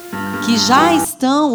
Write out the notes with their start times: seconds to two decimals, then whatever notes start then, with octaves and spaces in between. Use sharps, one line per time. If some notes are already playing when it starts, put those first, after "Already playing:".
Already playing: F4
0.13 G2
0.34 G2
0.55 G2
0.77 E3 G4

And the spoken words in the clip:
que já estão.